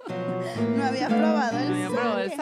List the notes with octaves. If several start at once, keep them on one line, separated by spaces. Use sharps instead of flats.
B2 F3 F#3
A2 E3 A#3
G#3 A3 B3 D5 F5
B2 G3 D4
A#3 B4